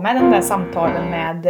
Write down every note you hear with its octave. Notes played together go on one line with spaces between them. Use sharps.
C#2 C3 F3 A#3 F4
C2 C3 G3 C#4